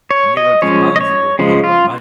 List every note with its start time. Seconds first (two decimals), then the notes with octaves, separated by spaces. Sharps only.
0.11 C#5
0.37 D#5
0.62 F3 G#3 C#4 C#5
0.96 D#5
1.01 C#5
1.39 C#3 F3 G#3
1.64 F4